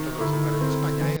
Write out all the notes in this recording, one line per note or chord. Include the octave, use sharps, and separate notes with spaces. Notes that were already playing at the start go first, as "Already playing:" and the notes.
Already playing: C3 D#3
D3 E4
C4
E3